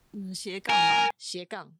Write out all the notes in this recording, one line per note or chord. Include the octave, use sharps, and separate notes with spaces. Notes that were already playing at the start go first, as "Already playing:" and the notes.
A#4 G#5